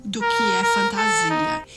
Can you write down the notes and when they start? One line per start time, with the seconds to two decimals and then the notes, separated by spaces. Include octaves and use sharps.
0.22 A#4
0.62 A#4
0.98 A4
1.30 D#4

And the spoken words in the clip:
do que é fantasia.